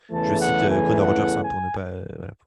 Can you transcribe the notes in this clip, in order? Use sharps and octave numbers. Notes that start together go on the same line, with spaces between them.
E2 C#3 E3 A3 A5
F#5
G#5
F#5
G#5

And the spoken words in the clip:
je cite euh, Connor Rogers hein, pour ne pas.